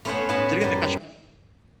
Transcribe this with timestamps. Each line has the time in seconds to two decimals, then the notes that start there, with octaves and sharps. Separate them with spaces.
0.05 A3 B3 C#4 C5 C#5 F#5
0.29 A2 B3 F#5 G#5 A5
0.61 F#2 G3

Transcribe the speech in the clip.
Sedikit tentang kasyaf.